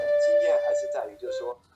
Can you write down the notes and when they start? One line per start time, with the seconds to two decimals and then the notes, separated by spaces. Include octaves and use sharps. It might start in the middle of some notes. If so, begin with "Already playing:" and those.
Already playing: D5
1.26 C5